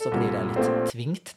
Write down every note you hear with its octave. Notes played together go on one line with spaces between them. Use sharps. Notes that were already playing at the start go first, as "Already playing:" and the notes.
Already playing: A4
C2 A#2 G3
A#1 A#2 A3 C4